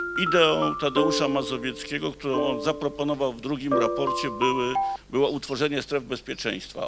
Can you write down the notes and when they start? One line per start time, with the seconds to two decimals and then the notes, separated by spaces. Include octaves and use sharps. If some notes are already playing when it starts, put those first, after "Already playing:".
Already playing: F4 F6
0.16 F6
0.26 E6
0.62 D6
0.96 D4 A4 C5 C6
2.33 D4 A4 D5 C6
3.71 F4 B4 D5 D6
4.07 C6
4.42 B5
4.75 G5